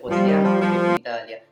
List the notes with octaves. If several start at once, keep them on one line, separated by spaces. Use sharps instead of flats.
F3 G3
D#3
F3
F3